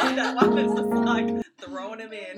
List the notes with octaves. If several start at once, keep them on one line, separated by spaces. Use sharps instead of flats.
C4
G#3
A#3
A#3
A#3